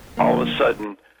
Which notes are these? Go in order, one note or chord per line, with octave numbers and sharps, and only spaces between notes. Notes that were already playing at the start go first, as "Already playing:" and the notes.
D3 F3 A#3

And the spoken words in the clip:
all of a sudden,